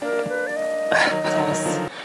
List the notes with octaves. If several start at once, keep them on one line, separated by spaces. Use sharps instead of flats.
A#3 D4 A#4
B4
D5
D#5
D#3 F#3
D#3 F#3
D#3 F#3
D#3 F#3
D3 F3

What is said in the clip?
잘했어.